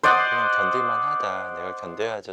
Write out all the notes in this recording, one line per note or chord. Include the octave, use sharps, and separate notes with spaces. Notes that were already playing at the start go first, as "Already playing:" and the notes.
C5 D5 D#5 F#5